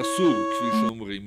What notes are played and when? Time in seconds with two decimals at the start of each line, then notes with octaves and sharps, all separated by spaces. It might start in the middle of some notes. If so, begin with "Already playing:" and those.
Already playing: E4 C#5
0.29 E4
0.72 A3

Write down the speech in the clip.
אסור, כפי שאומרים.